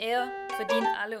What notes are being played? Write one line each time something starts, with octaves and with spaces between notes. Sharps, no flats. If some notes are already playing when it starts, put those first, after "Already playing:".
G4
C#5 G5
A#4 C#5 B5 D6
G4 G5 A5